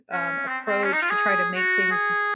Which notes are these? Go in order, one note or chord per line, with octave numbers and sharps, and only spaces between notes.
C#4
C4
C4
C#4
D#4
F4
G#4
F#4
G#4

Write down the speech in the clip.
um, approach to try to make things